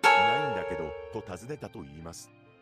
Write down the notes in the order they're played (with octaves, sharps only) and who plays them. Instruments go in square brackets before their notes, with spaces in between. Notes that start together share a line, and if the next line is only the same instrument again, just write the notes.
[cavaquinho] A4 A#4 C#5 G#5